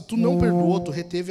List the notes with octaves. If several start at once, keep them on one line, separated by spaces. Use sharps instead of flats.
F3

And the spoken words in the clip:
tu não perdoou, tu reteve